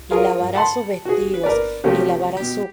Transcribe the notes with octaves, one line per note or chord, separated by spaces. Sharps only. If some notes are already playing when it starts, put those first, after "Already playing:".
F4 G#4 A#4 C#5
F#5 A5 B5 C6
F#4 G#4
A#4 B4 D5
C3 F3 A3 C#4 F#4 G4
B2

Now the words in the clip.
y lavará sus vestidos, y lavará su